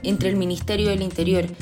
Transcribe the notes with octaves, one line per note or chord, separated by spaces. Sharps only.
C4
B2
E2
F3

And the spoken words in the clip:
entre el Ministerio del Interior